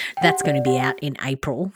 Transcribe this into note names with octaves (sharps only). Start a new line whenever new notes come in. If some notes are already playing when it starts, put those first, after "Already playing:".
G5
G4 F#5
D5
G4 F#5